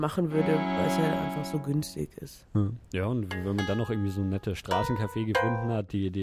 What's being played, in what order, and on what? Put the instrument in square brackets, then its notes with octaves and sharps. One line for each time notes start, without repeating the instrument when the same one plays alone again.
[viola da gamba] F#3 C#4 E4
[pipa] G#3
G#4
A#4 B4
A#3 B4 C5 G5